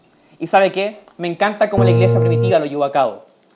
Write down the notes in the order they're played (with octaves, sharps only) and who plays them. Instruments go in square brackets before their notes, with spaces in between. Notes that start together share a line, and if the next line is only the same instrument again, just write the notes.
[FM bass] A#2 [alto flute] A#4